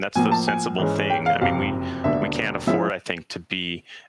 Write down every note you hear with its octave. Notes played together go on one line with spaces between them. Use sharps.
A2 F3 A#3 G#5
A5
G#5
G#2 E3 G#3 C#4
G5
F5
F#1 F2 C3 F5
E1 D#2 D3 E5
F3 G#3 C#4 E4 E5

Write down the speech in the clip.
That's the sensible thing. I mean we we can't afford i think to be